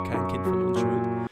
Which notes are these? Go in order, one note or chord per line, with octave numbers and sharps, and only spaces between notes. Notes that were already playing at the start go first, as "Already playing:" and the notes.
Already playing: F#2 C#6
F#2
F#3
A#2